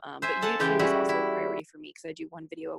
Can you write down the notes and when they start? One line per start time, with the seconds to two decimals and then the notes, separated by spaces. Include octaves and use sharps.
0.22 C5 E5 G#5
0.42 A4 F#5 G#5 A5
0.59 C#3 E3 G#3 G4 G5
0.79 G3 E4 F#4
1.09 E4